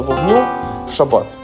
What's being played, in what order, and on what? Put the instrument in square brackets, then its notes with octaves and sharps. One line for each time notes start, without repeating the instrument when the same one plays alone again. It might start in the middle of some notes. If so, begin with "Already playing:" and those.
[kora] F4
C4
C#4
G4
B3